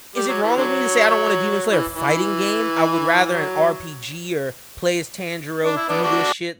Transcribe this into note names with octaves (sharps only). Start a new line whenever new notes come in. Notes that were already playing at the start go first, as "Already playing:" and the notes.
G3
F#3
E3
D3 F#3
E3
E3
F#3
D4
E4
B3 D4
D4 F#4